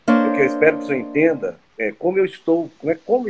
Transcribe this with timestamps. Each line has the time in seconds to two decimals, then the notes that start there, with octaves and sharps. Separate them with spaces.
0.08 A#3 D4 C5 C#5 D#5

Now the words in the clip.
eu que eu espero que o senhor entenda é, como eu estou, como, é, como